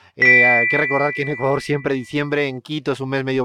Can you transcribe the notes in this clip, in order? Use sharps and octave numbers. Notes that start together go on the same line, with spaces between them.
B6 D7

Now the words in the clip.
Eh, hay que recordar que en Ecuador siempre diciembre, en Quito es un mes medio